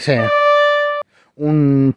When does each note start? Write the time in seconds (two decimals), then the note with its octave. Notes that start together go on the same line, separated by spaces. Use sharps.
0.19 D5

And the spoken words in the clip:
sé, un